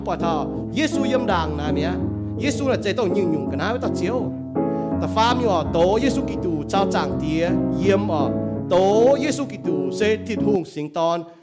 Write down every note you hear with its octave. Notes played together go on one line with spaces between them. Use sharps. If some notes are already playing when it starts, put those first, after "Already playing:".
Already playing: C#2
C3 D#3 G#3 C4
A2
G#3 C#4 E4
E2
C#3 F#3 C#4
G#2
D#3 A3
A2
F#3 A3 C#4 G#4
F#2
C#3 F#3 C4 E4
C3
E3 A3 C#4 G#4
F#2
C#3 E3
C#2
C3 D#3 A3 C#4
A2
F#3 C#4 F#4 A4
C2
C3 F#3 C4 D#4
G#2
E3 A3 C#4 E4
C#3
E3 C4 E4 A4
C3
F#3 C#4 F#4 A4
F#2
C#3 E3 G#3 C#4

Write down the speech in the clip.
bỏ thọ Giêsu yếm đàng này mía Giêsu là chế tông nhung nhung cái này ta chiếu ta phàm nhọ tố Giêsu Kitô trao chẳng tía yếm à tố Giêsu Kitô sẽ thịt hung sinh ton